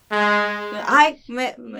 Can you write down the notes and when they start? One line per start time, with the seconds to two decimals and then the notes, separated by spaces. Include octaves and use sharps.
0.11 G#3